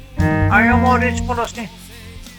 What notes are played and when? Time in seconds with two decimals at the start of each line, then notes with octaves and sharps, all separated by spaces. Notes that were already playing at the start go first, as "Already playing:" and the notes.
0.18 F2 D#3
0.31 G2
0.41 G2
0.53 G2 A#3
0.71 F2